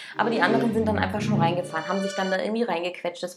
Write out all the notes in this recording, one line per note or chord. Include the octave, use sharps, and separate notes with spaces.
C#3 C4 D#4 G4
F#2
A#2 D3 G#3
D5 F#6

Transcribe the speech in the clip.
Aber die anderen sind dann einfach schon reingefahren, haben sich dann da irgendwie reingequetscht, das